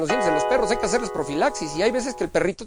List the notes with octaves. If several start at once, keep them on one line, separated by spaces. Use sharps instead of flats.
F#4 G#4 B4 D#5 F#5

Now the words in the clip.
los dientes de los perros, hay que hacerles profilaxis y hay veces que el perrito